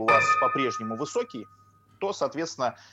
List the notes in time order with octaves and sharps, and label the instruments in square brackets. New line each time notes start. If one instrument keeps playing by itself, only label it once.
[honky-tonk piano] D#6 A6 D7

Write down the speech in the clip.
у вас по-прежнему высокий, то, соответственно,